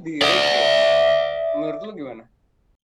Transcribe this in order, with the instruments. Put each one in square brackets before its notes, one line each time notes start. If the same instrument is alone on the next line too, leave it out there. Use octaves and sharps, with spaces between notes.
[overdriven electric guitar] D5 E5